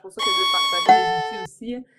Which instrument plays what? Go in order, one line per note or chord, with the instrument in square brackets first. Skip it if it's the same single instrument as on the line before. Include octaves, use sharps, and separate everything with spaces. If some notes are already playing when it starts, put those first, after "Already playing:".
[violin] C#6
[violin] A4 [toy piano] F#5